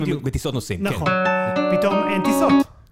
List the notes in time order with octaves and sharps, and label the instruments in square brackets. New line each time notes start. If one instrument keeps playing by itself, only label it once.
[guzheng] F#3
A5
D4
D#4
C#4
C#4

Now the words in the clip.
בדיוק. בטיסות נוסעים. כן. נכון. פתאום אין טיסות,